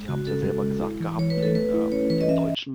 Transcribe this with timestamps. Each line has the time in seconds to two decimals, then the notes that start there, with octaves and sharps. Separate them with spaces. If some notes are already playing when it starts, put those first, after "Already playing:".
Already playing: G#3
0.08 C#3 F#4
0.27 C#4 A4
0.46 G#3
0.64 G#3
0.82 E4
1.00 E3
1.18 E3 C#5
1.30 B4
1.37 A3
1.42 A4
1.55 A3 B4
1.74 E4
1.92 C#4 C#5
2.10 E3 B4
2.21 D#5
2.29 C#4 E5